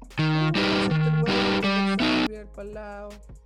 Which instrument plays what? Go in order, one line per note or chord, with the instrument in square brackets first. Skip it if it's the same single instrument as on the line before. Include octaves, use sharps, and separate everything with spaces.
[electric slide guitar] D#3
G3 D#4 G4 B4
D#3
G3 D#4 G4 B4
G3
B3 D#4